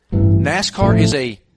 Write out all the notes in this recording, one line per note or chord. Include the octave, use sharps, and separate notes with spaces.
A1 G2 E3
A1 A2 F3 A3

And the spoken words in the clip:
NASCAR is a